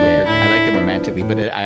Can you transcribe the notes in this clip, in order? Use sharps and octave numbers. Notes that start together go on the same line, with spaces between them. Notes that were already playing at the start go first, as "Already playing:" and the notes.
Already playing: D4
A2 E4
F3 B3 D4
A2